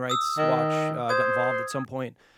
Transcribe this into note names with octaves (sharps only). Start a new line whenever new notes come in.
D#6 E6
D#3
C5 D#6 G#6